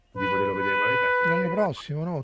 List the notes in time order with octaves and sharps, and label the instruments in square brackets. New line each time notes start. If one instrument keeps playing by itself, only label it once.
[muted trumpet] B4
B4